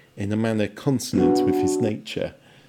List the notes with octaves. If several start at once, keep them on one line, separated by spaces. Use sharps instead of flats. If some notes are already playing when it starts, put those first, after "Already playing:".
B3 D4 F#4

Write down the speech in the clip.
in a manner consonant with his nature